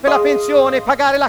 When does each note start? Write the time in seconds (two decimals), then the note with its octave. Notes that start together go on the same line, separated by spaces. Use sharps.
0.07 G#4 D#5 F5 C6 D#6